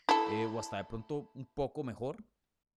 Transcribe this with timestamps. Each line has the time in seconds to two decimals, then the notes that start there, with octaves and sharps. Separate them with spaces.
0.09 E4 A4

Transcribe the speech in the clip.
eh, o hasta de pronto un poco mejor.